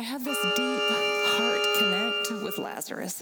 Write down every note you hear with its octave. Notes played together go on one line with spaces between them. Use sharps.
G#4 D5 F6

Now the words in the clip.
have this deep heart connect with Lazarus